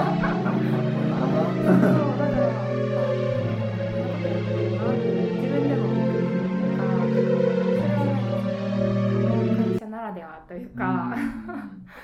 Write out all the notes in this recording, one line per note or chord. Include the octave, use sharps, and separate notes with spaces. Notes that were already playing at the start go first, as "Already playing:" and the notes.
Already playing: D3 F3 G#3 E5 F#5 G#5
C3 D#3 F#3 A3
D#5
E5
D#5
B2 G#3 D5
C#5
C5
A2 F3 G#3 C#5
C#5
C5
C5
C3 F3 A3 A#4
A4
A#4
C5
C#3 F#3 A3 C5
A#4
B4
C5
A#2 G3 C#5
D5
D#5
A#2 F#3 A3 E5